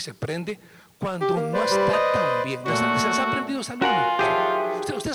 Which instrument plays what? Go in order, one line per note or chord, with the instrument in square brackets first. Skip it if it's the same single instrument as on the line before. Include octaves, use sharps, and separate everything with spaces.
[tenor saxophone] G4
A#3
[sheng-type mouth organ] B4 C5 D5
[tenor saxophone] G3
D#5
[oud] A#2 F#3 [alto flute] A3 [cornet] F#4
[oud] C#4 [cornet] F4 [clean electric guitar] F#4 A#4 F#5 [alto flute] G#5
[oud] D#3 F3 F#3 [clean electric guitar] G4 G#4 [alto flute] E5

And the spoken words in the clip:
se prende cuando no está tan bien. ¿Se les ha prendido esa luz? No? Usted, usted